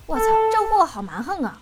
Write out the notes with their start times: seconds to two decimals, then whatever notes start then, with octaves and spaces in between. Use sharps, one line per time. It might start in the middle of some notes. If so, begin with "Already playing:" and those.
0.15 A4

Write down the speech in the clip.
我操，这货好蛮横啊！